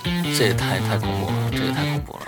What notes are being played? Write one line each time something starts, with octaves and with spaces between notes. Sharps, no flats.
F3
D3
A#2
C3
A2
G2
A#2
C3
D3